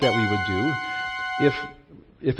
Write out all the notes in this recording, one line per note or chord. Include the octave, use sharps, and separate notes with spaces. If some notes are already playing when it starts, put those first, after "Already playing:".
F#5 C6